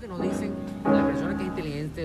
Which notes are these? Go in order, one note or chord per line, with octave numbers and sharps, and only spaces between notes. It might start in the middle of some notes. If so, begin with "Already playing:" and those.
F#2 D#3 G#3 B3
D#2 D#3 G#3 C#4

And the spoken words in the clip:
que nos dicen, la persona que es inteligente,